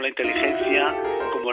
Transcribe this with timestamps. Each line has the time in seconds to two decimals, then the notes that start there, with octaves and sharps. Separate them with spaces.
0.24 D#4 F4
0.35 E4 F#4
0.48 E4 F#4
0.60 F4 G4
0.72 F4 G4
0.88 G4 A4
1.04 G#4 A#4
1.20 A#4 C5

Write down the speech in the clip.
la inteligencia, como